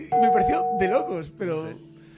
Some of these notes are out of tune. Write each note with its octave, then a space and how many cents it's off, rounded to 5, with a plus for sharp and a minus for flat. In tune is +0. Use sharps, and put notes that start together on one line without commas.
A#4 +0 F#5 +0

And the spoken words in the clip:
Y me pareció de locos, pero,